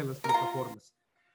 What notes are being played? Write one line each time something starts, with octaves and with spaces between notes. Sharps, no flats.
A#4
A#5
F4